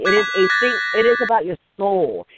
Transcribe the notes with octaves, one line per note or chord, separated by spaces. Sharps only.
D6 F#6 G#6 B6
F#6 A6 A#6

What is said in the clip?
It is a thing it is about your soul.